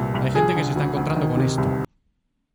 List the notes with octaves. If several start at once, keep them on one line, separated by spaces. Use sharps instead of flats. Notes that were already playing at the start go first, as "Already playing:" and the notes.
Already playing: C2 A#2
C2
F3 G#4
D3
D2
D2
D#3
C3
C2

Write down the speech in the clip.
Hay gente que se está encontrando con esto.